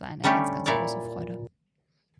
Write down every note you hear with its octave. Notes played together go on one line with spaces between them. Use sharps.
D3 G3 A3 C#4 G4
A#2 E4 C#5 D5